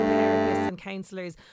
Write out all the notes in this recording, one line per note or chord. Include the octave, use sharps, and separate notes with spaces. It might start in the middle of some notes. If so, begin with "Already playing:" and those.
Already playing: G2 A3